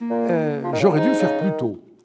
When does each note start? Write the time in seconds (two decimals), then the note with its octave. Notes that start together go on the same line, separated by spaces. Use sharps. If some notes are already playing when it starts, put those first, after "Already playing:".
Already playing: A#3
0.10 A#2
0.64 F3
0.72 D#3
0.80 C#3
0.89 A#2
0.97 G#2 D#4
1.19 C#3
1.41 D#3